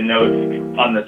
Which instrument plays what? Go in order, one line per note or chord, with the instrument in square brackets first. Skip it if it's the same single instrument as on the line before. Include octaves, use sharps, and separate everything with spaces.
[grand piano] E3 G3 A#3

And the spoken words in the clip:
note on the